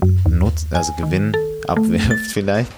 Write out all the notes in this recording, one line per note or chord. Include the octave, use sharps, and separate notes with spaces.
F#2
D#2
G#5
D#3
A4
A3
A6